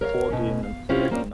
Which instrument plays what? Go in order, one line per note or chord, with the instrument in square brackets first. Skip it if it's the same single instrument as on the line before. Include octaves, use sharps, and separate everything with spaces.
[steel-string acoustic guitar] A#4 C#5 D#5 F5
B2 C#4
F5
C3 C4 C#4 E4 F4
A#3 C4 C#4 F4 A#4 D5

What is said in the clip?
Vorgehen in Projekten